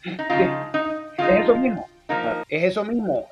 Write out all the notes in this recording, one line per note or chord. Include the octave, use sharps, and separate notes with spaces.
D#4
C#3 F3 G#3 D#4 F4
D#4
F3 G#3 D#4 F4
F3 A#3 D#4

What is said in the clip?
Es eso mismo. Es eso mismo.